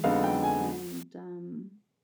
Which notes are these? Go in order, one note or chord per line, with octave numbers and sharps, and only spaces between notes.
F2 D3 G#3 B3 D#4 F5
G5
G#5